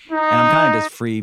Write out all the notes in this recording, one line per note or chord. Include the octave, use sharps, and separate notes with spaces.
D#4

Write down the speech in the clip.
And I'm kind of just free